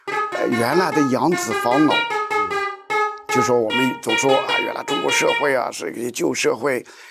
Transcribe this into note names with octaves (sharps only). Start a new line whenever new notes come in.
G4
G#4
F4
F4
G#4
G#4
F4
G4
G4
A#4
G#4
G#4
G4
G#4
G#4
A#4
A#4
G#4
A#4
G#4
A#4
A#4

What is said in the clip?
呃，原来的养子防老，嗯，就说我们总说啊，原来中国社会啊是一个旧社会，